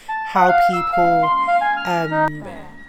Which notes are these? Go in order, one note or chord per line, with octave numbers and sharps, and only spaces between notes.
A5
F#5
F5
E6
F5
C6
F5
G#5
F6
D#4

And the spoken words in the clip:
how people um,